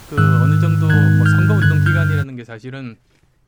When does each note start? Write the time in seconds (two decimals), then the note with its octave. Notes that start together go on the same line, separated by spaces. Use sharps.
0.18 G#2 D#3 E6 F#6
0.89 G#2 D#3 F#6 G#6
1.26 F6 G6
1.62 G2 D3 F#6 G#6
1.86 F6 G6